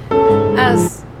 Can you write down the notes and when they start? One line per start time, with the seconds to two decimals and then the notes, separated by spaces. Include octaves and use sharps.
0.11 C#4 A4
0.29 G#2
0.47 G#2
0.65 F3